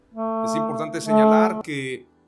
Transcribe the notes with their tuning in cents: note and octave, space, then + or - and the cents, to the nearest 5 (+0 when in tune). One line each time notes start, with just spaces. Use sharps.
A3 +25
A3 -25